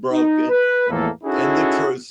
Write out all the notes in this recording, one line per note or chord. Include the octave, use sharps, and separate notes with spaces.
D#4
B4
E2 A2 F3 A#3 A4
C#4 D#4 E4 F#4 G#4 A4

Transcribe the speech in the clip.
broke it. And the truth